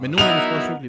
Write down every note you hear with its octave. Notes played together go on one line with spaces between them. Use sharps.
F#3 B3 D#4 E4 A#4 D#5 F7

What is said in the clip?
Men nogle af dem skulle også cykle.